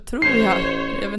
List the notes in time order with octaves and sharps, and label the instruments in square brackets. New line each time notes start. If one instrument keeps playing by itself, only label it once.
[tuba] A1 [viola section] C5 C#5 [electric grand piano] C7